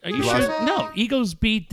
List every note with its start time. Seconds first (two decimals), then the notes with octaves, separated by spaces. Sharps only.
0.09 G#4
0.18 G4
0.28 F#4
0.38 C#5
0.47 D#4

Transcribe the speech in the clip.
Are you He sure? lost- No. Eagles beat.